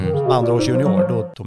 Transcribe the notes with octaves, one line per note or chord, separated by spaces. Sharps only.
D#3
C#3
B2
A#2
G#2
F3
F#3
F3